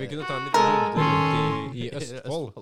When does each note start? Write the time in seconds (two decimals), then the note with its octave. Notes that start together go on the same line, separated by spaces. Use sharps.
0.20 F#4
0.54 G#3 A4 A#4
0.96 D#3 C#4 A4 C6